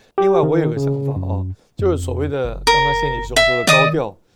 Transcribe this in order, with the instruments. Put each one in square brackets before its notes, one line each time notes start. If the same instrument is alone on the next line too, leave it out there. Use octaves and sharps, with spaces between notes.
[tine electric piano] G4
D#3
C#3
F#2
[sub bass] F2
F#1
[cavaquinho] A#4
E5
[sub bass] D#3 [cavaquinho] D5 D#5 D#6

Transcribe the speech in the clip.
另外，我有个想法哦，就是所谓的刚刚谢姐雄说的高调。